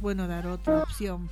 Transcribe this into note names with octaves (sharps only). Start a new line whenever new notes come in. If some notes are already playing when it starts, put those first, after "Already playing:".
D#4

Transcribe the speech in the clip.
bueno dar otra opción